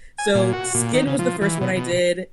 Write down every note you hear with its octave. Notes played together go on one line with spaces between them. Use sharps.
G#5
A#2
F#4
A#2
D#3
C#3
F3
E3
B2
B2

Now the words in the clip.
So Skin was the first one I did.